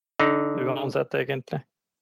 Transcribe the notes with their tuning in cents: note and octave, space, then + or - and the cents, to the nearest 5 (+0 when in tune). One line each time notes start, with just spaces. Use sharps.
D3 -20 D#4 +0